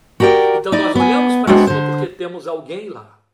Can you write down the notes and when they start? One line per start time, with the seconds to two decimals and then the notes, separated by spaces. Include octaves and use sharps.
0.20 F#4 G4 A#4 D5 G5
0.72 D#4 E4 D5
0.95 B3 G#5
1.47 G#3 B3 C4 D4 E4 F#4
1.67 D3 C5